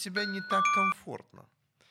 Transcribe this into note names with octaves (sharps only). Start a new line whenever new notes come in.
F#6
D6
D7